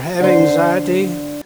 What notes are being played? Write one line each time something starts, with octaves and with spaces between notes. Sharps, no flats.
D3 C5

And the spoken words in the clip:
have anxiety